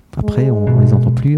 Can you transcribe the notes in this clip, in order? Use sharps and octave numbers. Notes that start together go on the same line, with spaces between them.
G#3
B2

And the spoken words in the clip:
après, on, on les entend plus.